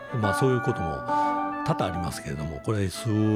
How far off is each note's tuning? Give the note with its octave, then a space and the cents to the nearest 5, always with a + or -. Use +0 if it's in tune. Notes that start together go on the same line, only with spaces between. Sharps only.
D4 -30
D4 +0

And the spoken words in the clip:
まあ、そういうことも多々ありますけれどもこれす